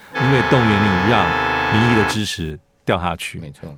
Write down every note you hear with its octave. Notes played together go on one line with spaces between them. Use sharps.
D#2 C3 B3 A4 G#5 A5